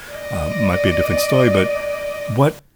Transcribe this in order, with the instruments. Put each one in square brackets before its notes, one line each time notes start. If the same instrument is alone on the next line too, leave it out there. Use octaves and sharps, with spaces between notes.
[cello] D5 D#5